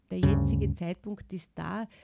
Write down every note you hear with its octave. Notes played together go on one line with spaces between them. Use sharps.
D2 G2 C#3